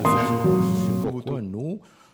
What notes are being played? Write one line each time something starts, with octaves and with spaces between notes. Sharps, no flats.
A#2 C6 D#6
F#3